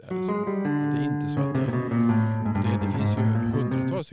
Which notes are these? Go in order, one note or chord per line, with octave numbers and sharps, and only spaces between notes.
F#3
G#3
G3
D3
C#3
C3
A#2
B2
A#2
A2
G#2
G2
G#2
G2
A2
G#2
A2
A#2
B2
C3